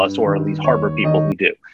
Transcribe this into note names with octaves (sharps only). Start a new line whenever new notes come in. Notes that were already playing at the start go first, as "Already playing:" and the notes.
Already playing: G2
D#3
D#2 C#5
D#3 D#5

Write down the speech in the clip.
us, or at least harbor people who do.